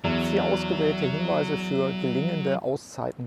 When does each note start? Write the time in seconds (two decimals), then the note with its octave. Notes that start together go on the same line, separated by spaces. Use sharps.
0.04 E2 F#3